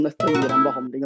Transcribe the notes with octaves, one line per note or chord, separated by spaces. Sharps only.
E5
A#4
F#4
D#4
E4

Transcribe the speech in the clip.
nødt til å gi dem behandling